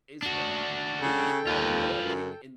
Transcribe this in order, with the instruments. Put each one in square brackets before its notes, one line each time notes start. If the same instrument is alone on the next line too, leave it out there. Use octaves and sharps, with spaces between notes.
[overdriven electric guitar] D4 F#4
[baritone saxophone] C#3 [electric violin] A4 G5
[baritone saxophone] D#2 [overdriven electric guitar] F4 B4
[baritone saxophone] F#2